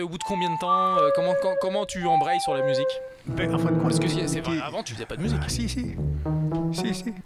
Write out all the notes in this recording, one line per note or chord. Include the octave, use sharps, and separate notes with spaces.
A5
D6
C#5
G5
C5
A#1 F2 D#3 E3
D2
B1
E1
D2
D#3
E3
F#3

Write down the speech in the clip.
au bout de combien de temps Euh, comment, quand- comment tu embrayes sur la musique? Ben, en fin de compte, Parce que t'es- c'est, vrai, avant tu faisais pas de musique. Ah, si, si. Si, si.